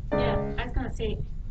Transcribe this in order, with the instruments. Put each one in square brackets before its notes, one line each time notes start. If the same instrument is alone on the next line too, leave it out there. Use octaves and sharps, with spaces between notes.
[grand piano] C#2 D5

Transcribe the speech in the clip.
Yeah, I was gonna say,